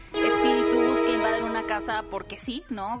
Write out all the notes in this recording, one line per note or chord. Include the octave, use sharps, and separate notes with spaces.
E4 G#4 A#4 D#5